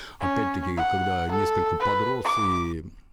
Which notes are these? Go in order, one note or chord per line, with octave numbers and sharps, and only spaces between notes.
C#4
F#5
A4
B4
D6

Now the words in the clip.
опять-таки, когда несколько подрос и